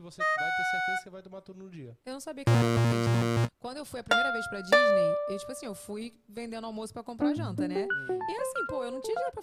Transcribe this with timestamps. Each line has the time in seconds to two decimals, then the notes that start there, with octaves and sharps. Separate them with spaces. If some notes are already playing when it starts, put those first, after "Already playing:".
0.20 D#5
0.38 F#5
2.47 A#2
4.11 F5
4.72 D5
7.22 D4
7.36 A2
7.58 D4
7.76 G4
7.90 F#6
8.09 F#4
8.21 A5
8.39 C5
8.56 F6
8.69 C5
9.04 A4
9.16 F5